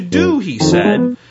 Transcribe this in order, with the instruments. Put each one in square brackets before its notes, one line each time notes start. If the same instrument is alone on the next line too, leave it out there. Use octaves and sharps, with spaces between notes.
[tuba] F#2
[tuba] F2 [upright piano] D#3
[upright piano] F3
G#3
B3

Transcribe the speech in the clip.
do, he said.